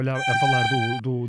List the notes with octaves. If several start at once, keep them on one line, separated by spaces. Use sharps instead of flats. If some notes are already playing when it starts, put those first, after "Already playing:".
G5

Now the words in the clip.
olhar, a falar do, do,